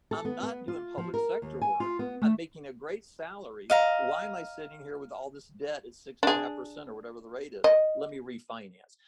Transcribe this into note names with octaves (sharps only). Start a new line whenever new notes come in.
A4
B3
B3
F4
F3
A#4
D#2
G#5
F4
B3
A3
D#5 F5 A#5
D4 G#4
D#5